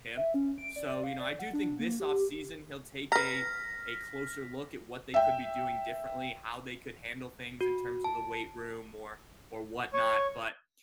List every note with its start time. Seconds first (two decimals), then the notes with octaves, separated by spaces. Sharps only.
0.17 E5
0.34 C#4
0.58 D7
0.76 D5
1.04 F5
1.20 D5
1.39 F#5
1.53 D4
1.79 A#3
2.00 G4
3.12 B4 A#5 F6 A#6 B6
5.14 E5 G5
7.61 F#4
8.04 A5
9.93 C#5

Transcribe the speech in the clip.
him so, you know, I do think this offseason he'll take a a closer look at what they could be doing differently, how they could handle things in terms of the weight room or or whatnot. But